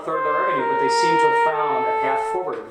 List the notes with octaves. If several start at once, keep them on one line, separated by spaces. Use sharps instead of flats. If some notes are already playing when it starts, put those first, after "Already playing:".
C5
A#4
A4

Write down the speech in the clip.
a third of their revenue, but they seem to have found a path forward, at